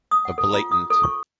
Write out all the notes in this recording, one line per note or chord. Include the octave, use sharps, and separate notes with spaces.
D#6
F#5
A4
F4
D#6
A4
C#6